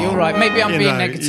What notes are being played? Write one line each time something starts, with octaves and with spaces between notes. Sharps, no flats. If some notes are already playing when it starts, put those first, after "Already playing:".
Already playing: D#2 G#2
G#3
D#4 D#5
G#2